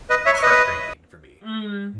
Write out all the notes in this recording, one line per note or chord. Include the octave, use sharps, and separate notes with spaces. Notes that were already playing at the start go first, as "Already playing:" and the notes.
B4 D#5
C#5 E5
B4 D#5